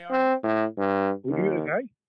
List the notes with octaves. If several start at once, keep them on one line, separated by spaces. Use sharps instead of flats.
C4
A2
G2
D#2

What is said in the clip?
je Arjan? Hoe duur is hij?